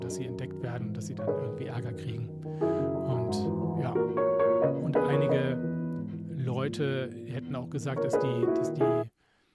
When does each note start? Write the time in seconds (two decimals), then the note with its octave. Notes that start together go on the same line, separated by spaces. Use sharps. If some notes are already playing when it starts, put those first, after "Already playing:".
Already playing: F#2 A#4
0.10 F#2
0.27 F#2
0.43 D#3
0.61 E3
0.77 G#2
0.94 E3
1.11 G#2
1.19 C#5
1.27 D#3 G#4 B4
1.45 D#3
1.60 D#3
1.78 F#2
1.94 D#3
2.11 D#3
2.28 D#3
2.45 D#3
2.61 F#2 E4 G#4
2.78 C#3
2.95 F#2
3.12 F#2
3.28 G#2
3.45 E3
3.62 E3
3.78 E3
3.95 A#2 F#4 A#4
4.12 A#2
4.17 A#4 C#5
4.29 A#2
4.39 A#4 C#5
4.45 A#2
4.61 C#3 B4 D#5
4.79 E2
4.95 E2 G#4 B4
5.12 E3 A#4 C#5
5.29 E2 B4 D#5
5.46 E2
5.62 E3
5.79 E2
5.96 G#2
6.12 E3
6.30 E3
6.46 G#2
6.63 A#2
6.79 A#2
6.97 A#2
7.13 A#2
7.29 E2
7.46 E2
7.63 E2
7.80 D#3
7.96 A#2 A#4 C#5
8.13 A#2 G#4 B4
8.30 A#2
8.43 F#4
8.47 A#2 E4
8.64 D#3
8.80 E4 G#4